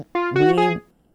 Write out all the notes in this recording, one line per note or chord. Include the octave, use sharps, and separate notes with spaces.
F4
F#4
G#4